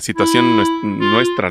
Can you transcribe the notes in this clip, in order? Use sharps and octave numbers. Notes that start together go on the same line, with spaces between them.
E4
F4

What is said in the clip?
situación nuestra